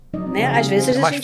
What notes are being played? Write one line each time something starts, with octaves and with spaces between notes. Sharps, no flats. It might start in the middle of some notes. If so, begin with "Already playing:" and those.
F3 F#3 D4 D#4 D5 D#5
C4
C#3 F3 G#4 D#5 F5
C3 D#3 G4
C4 G4 C5